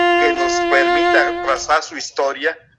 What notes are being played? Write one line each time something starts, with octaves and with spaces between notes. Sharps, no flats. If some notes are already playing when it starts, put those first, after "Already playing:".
Already playing: F4
F4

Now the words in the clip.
que nos permita trazar su historia,